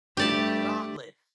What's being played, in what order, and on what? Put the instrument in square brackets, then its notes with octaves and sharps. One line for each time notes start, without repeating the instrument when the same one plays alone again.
[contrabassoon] G2 [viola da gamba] A3 [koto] G4 D5 A5